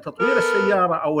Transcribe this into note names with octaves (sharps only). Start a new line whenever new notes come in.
B3 A4 A#4 F6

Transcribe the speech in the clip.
تطوير السيارة أو